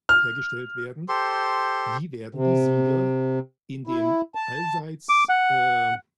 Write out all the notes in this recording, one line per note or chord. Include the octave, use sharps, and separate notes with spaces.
F6
G4 A4 C5 C6
C3
E4
A5
D6
F#5